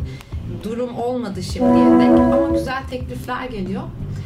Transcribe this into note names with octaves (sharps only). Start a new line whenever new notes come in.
B3 E4 C#5